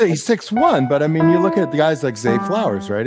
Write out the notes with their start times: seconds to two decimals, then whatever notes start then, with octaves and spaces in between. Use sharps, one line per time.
0.57 F#5
1.20 E4
2.27 G3